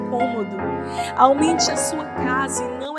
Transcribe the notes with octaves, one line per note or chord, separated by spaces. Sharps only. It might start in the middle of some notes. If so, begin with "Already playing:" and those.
Already playing: G#2 F3 G#3 B3
F5
F2 C#3 F3
F5
F2 D#3 G#3 B3 G#5
F#5
F5
D#5
C#5
F2 F3 G#3 C#4
B4